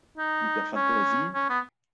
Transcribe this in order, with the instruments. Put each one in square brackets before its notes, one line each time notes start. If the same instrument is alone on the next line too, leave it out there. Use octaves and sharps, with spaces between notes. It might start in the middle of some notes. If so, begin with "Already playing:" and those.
[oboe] D#4
C#4
C#4
B3